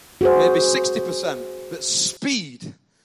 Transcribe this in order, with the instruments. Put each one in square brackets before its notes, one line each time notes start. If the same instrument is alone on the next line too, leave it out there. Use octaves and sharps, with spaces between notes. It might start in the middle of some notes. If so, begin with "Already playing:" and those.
[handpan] F#4 G#4 C5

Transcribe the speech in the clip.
maybe 60%, that speed